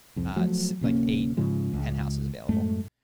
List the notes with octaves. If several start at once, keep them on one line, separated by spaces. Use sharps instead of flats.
C2 F2
F3 F#3 A3
D1 C3 A#3 C#4
G#2 C#3 F3 G#3
C#2
F#2 A2 G#3 A3